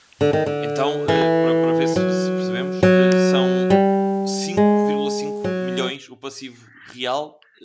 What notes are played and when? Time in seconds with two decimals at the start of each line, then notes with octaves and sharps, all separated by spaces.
0.21 D3
0.33 D#3
0.46 D3
1.08 E3
1.96 F#3
2.83 F#3
3.70 G3
4.57 G#3
5.44 F#3